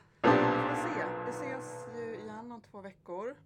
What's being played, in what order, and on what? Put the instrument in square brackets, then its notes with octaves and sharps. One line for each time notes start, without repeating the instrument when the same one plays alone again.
[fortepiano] B1 A#2 B3 C4 D4 G4